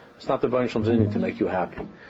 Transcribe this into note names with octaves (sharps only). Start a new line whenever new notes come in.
G#2
B3
G#2
G#3
A#3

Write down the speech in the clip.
It's not the Baruch Shalom's to make you happy.